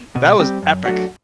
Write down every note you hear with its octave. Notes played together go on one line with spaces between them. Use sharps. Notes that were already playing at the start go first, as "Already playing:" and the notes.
B2
G3 C4 G4
F#2
F#3 A3 D4 F#4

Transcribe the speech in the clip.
that was epic.